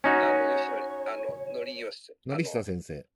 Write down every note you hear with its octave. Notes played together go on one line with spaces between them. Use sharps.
C#4 D#4 F#4 C#5